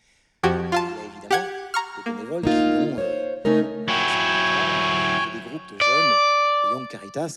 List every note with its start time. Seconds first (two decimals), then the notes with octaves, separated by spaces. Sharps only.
0.43 F2 F3 F#4 G4 G#6
0.72 F4 F5 A5
1.31 G4 F#5 G#6
1.74 A#5 C#6 F6
2.06 A#3
2.43 A#3 D#4 F4
2.98 C5 C#5
3.45 C#3 A3 C#4 D#4 A#4
3.88 F#3 E4 C#5 G5 G#5
5.81 D5